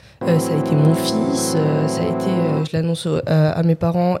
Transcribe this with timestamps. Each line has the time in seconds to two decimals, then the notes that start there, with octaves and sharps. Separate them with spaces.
0.21 A2 E3 F#3 C4